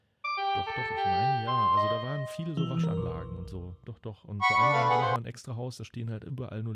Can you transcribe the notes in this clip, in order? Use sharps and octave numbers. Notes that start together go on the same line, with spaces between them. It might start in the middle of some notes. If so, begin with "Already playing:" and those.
D6
G4
A4
G4
C6
D#5
E3
A#4
B1
F#5 B5 C#6
D4
A3 B4 F5
B3 G#4 F#5
C5